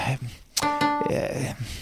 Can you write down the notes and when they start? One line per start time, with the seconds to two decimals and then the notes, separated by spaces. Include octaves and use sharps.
0.62 D4
0.81 D4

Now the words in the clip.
eh,